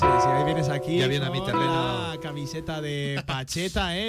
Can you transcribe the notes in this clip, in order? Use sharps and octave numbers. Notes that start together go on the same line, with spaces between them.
F4 F#4 C5 D5 E5 B5
E4 B4 E5